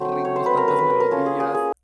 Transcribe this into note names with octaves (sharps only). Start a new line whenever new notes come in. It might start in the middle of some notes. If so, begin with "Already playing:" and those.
Already playing: F#3 A3 C4 C5
C#5
C5
B4
A#4
B4
B4
A#4
A#4
A#3 C#4 F4 A4
G#4
G#4
G#4